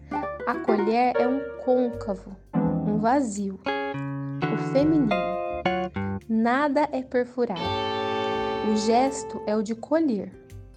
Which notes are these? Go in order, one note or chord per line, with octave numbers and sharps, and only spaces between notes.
D4 G5 A5
D5
B4
E4 F#4
F4 G4 A#4
F4 F#4 A#4
A#4 C#5 D5
E3 F3 G#3 B3 C4 D4
C#4 G#4
C#3
D3 E3 F#4
F4 C5 D#5 F5
F#3 F4 C#5 F#5
G2
A2 C#4 G4 A4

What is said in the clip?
A colher é um côncavo, um vazio. O feminino. Nada é perfurado. O gesto é o de colher.